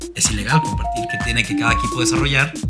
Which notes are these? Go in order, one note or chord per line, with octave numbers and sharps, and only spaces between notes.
A#5
F5
A6
D4
C#6
E4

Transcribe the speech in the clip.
es ilegal compartir, que tiene que cada equipo desarrollar